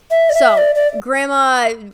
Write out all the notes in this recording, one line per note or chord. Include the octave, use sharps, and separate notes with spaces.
E5
D5
E5
D5
D5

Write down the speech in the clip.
so grandma